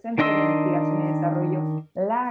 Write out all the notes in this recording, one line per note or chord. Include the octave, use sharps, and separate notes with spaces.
D#3 D4 D#5 C6 E6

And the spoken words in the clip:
centros de investigación y desarrollo, la